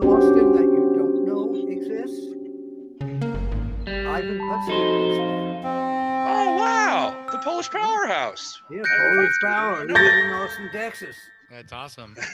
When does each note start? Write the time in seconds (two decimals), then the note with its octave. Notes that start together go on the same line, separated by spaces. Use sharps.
0.02 B3 C#4 D4 F#4 G4 C5
3.01 C#3
3.21 A#3
3.34 F#1
3.52 G#1
3.87 G3
4.40 A5 B5
4.67 F2 D#4 F#4 A4 C5
5.19 F5
5.63 C4
7.28 E6
8.84 F#6 G6 A#6 C#7 D7
9.95 G6 A6 A#6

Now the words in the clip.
Austin that you don't know exists? Ivan Putski lives there. Oh wow, the Polish powerhouse. Yeah, Ivan Polish Putski, Power. He lives in Austin, Texas. That's awesome.